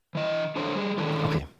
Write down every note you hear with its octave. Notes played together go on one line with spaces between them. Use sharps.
E3 D#5
D4 A4 C5 C#5
G3 G#4
D#3 E3 G#3 C#4 D4 A4